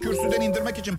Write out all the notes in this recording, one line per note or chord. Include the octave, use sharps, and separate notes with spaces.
F4
G4
C5
A5
C#5